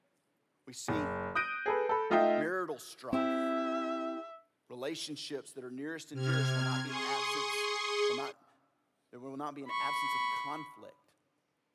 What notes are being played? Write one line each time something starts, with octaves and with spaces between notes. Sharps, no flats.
F#1
D#6 F#6 G6 A#6 D7 D#7
G#4 A4 B4
A4 B5
A3 D#4 F4 D#5 E5 G5
C4 E4 G4 E5
C3 F6 G#6
G#4 C6 C#6 D#6
B5 C#6